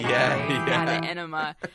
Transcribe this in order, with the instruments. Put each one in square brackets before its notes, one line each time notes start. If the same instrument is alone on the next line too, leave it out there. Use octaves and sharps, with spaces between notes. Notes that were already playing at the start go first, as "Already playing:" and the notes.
[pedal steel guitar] G#3 C4 D#4 F#4 G4
E3 E4 G4 G#4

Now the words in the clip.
Yeah, place. yeah. the enema.